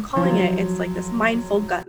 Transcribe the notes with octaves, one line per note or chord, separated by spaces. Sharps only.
F3
F#3